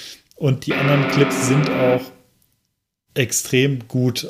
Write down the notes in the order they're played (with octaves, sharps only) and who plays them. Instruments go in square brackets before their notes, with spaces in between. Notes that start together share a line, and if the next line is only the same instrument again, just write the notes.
[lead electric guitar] F#2 C3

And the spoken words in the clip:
Und die anderen Clips sind auch extrem gut.